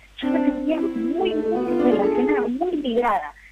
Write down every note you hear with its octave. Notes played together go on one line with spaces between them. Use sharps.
C4 D4
E4
A3
A3
A3
B3
B3 F4
D4
G#4
A4
G#4
G#4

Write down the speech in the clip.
yo me sentía muy, muy relacionada, muy ligada.